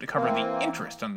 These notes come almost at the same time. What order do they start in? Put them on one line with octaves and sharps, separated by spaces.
A#3 E3 C4